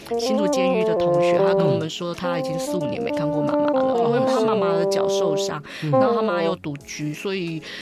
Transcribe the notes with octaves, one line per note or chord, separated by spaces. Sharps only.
A#3
A#3
C4
D4
C4
A3
F3
G3
C4
D4
D4
A#3
D4
D4
C4
A#3
C4
A3
G3
C4
A#3
A3
F3
E3